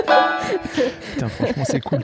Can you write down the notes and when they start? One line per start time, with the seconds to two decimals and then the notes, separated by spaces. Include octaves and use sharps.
0.08 E4 D5 F#5 G#5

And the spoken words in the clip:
Putain, franchement, c'est cool.